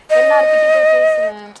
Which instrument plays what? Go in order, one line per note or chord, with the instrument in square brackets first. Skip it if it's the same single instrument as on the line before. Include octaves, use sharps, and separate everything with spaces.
[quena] D#5